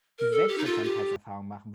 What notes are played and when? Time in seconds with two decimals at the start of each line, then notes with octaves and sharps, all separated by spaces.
0.18 A#4
0.31 A4
0.48 G4
0.58 D#4
0.65 F4
0.83 G4